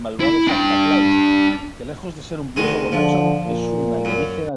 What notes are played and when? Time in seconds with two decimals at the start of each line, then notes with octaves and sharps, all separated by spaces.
0.20 E4
0.47 D4 G5
2.56 D2 D#3 G#3
2.92 D3 F3
3.44 A#2
4.05 F#2